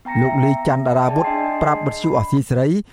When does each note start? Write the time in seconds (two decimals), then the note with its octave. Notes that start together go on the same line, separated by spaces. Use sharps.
0.05 B3 G5 A#5 A#6 C#7
0.24 E5
1.07 G#4 D5 G5 A5
1.24 D4 D#5 G#5 C6 C7
2.04 B5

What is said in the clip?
លោកលីច័ន្ទដារាវុធប្រាប់បទសុអសីសេរី